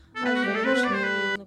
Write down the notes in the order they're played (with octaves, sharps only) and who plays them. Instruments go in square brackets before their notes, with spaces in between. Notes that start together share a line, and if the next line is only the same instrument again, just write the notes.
[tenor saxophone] B3 [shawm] A4
[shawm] B4
F#4
[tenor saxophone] G3 [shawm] G4
[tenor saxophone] A3 [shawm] A4
[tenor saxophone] C4 [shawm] B4
[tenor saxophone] B3 [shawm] B4
[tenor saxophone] G3 [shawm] D5
[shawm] C5
B4